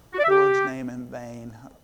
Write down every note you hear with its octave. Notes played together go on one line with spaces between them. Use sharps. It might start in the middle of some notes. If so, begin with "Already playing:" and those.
F#4
D5
E5
G4